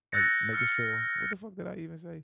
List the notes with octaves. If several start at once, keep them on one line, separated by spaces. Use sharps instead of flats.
E6 F#6 G6 A6 A#6 C#7
E6 F6 C#7